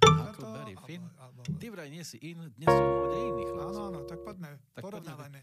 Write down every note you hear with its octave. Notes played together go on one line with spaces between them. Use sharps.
A4 D6
C#2 F4 A#4 C#5 C#6